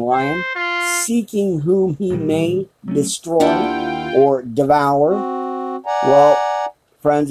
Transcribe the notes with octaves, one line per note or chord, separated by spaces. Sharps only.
C5
F4
A1 A#2 D#3 G3
F#3 A3 C#4
D#2 D4 E4 F4 F#5 G5
C4 F#4
D5 F#5 G#5 A#5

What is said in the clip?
lion, seeking whom he may destroy or devour. Well, friends,